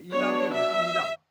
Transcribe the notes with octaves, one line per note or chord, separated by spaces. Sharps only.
F#3 B3 D4 C#5
E5